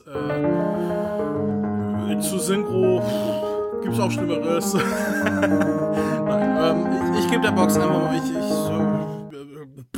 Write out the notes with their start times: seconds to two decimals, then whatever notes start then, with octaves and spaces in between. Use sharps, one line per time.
0.15 D3
0.30 D4
0.44 F3
0.59 G#3
0.74 F3
0.89 G#3
1.05 G#3
1.19 D3
1.35 G#2
1.49 G#2
1.63 G#2
1.79 G#2
1.94 G#2
2.09 D#3
2.24 D#3
2.38 A#3
2.54 G#4
2.68 A#2
2.83 D#4
2.98 G#3
3.13 D#4
3.28 D#4
3.42 G#4
3.58 G#4
3.72 A#3
3.88 A#2
4.03 D4
4.18 D4
4.32 A#3
4.48 G3
4.62 G3
4.77 A#3
4.91 G#3
5.06 D4
5.21 G2
5.37 D4
5.51 D#3
5.67 D#3
5.82 G#3
5.97 D#3
6.12 G#3
6.26 G#3
6.42 C4
6.55 G#3
6.71 F3
6.85 C4
7.01 F3
7.16 F3
7.31 C4
7.46 G#2
7.61 D#3
7.75 D#3
7.90 C4
8.06 C4
8.20 C4
8.35 G#3
8.50 D#3
8.65 G#2
8.79 D#3
8.94 G#3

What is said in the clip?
Äh, zu Synchro pff, gibt's auch Schlimmeres. Nein, ähm, ich, ich gebe der Box einfach mal ich, ich so äh,